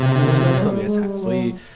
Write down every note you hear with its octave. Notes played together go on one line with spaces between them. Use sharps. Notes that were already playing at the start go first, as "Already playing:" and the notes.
Already playing: C3
D3
D#3
F3
F#3
G#3
G3
G#3
G3
F#3